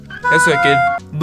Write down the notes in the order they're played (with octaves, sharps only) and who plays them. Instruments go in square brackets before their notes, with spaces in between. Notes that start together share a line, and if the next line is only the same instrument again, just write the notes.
[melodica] B4
F5